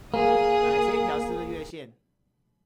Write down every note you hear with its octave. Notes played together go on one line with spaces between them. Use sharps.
A#3 G#4 D#6